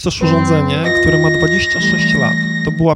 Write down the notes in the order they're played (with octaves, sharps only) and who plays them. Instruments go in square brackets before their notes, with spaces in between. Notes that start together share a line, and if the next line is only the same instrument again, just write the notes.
[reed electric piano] F#2 F#3 B4 [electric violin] C4
[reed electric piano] E2 F4 D#5 [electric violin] A#6
[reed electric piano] E3 G3 A3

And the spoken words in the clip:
też urządzenie, które ma 26 lat. To była